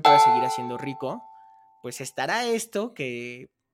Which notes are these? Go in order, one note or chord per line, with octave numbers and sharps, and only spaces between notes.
A4 F#5 G5 A5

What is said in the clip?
pueda seguir haciendo rico, pues estará esto que